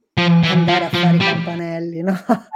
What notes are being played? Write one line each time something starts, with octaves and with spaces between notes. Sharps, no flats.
F3
E3
F3
F3
G3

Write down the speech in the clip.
andare a fare i campanelli, no?